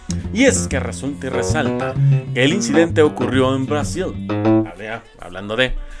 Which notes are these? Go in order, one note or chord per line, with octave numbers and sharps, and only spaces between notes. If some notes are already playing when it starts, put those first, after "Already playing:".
F2
F2
F#2
F2
F2
F#2
A#2
B2
C3
C#3
C3
C3
A#2
G#2
A2
G#2
G2
G#2
G#2
A2
G#2
F#2
F#2
G2
G#2
A2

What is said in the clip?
Y es que resulta y resalta que el incidente ocurrió en Brasil, hablando de,